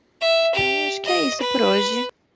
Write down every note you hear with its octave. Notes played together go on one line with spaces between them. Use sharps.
E5
G4
D#5
B4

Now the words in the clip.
Então acho que é isso por hoje.